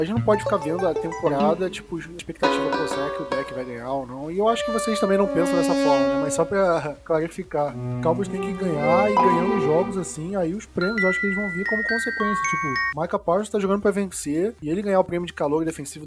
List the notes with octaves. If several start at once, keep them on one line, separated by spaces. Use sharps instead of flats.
A#2
A5
C#5
A4
G5
A4
B5
D3
G#3
C#4 F4 G#4 B4
G4 B4
G4 C#5
C#5
D5
C#4
B2
F#3 G4
A#3 C5
A#2 B3 G4 G#5 B5
F6
B6
A#6
G6
C#6
C#7
A#6